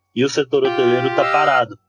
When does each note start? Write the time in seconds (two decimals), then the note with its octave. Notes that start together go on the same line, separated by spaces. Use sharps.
0.65 F4 G4
1.22 D#5 F5 E6